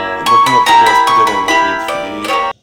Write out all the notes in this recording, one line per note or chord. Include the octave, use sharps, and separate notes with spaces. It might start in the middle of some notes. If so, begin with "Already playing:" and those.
Already playing: A#3 E4
C#6
B5
A#3 E4 G4 A#5
B5
C#6
B5
A#3 E4 G4 B5
D5
D5
A#3 E4 G4 C#5